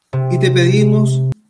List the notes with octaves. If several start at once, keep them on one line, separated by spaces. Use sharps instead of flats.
C3